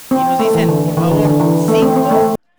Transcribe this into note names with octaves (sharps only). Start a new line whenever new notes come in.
C4
A3
E3
D3
E3
D3
D3
E3
A3
C4
C4
A3